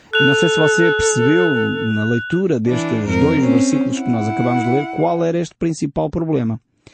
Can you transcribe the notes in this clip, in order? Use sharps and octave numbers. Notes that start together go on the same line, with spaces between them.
A4 F#6 F7
E3 D4
F2 A#4
C4 C#4
E4 F#5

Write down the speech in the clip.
E não sei se você percebeu na leitura destes dois versículos que nós acabamos de ler qual era este principal problema.